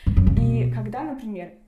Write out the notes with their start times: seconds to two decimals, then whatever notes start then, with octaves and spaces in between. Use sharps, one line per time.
0.07 G2
0.17 F#2
0.27 C#3
0.37 B2